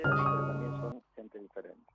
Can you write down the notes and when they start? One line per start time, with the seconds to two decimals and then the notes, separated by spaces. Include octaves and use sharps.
0.04 C#3 G3 F6
0.12 D#6
0.19 C#6
0.26 D#6